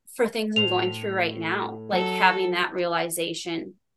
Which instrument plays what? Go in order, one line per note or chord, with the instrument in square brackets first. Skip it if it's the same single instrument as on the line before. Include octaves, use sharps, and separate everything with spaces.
[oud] A2 C5 [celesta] F7
[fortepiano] F#3 [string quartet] A4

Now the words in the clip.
for things I'm going through right now, like having that realization